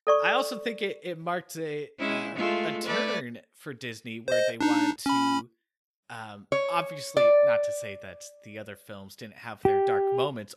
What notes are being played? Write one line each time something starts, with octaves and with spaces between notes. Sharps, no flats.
A4 D5 C#6
G#3 C#4 E4
G#3 A3 F4
A3 B4 D5
C5 D#5
D4 D#4
C#4 B5
C#5
D5
G4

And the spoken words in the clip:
I also think it, it marked a uh, a turn for Disney where they wanted to, um, obviously, not to say that the other films didn't have their dark moments.